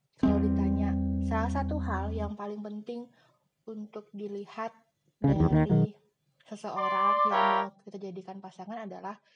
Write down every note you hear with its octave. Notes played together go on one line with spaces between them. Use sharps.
E2 G3 C4
C#2 C#3
E2 D#3
D#2 D#3
B2 D#3 F#3
D5 C6
D4 E4 F4 G4 A#4 C#5